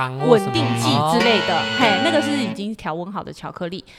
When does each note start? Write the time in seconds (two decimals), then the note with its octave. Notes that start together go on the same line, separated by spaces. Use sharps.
0.19 G4
0.55 A#2
1.20 A3 A#4 C#5 B5 F#6
1.81 C#4 G5 G#5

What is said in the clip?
稳定剂之类的，嘿，那个是已经调温好的巧克力。